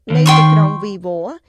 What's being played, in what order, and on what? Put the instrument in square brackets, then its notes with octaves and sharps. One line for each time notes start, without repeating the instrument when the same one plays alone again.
[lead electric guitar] D#2 D#3
[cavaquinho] G5 C6 C#6